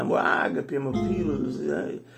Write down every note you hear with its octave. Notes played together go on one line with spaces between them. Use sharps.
G#1 B2 G#3 A3 F4